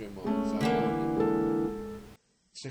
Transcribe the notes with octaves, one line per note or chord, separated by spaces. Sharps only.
G#3 A3 C#4
D3 E3 A#3
G#3 A4